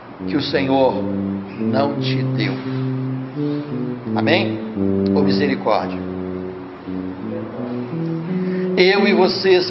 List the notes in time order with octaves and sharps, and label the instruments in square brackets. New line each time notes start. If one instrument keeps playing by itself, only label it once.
[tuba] F#2
F#2
G2
A2
C3
C3
D3
B2
A2
G2
F#2
F#2
A2
B2
E3
F#3
A3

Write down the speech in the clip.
que o Senhor não te deu. Amém? Ou misericórdia. Eu e vocês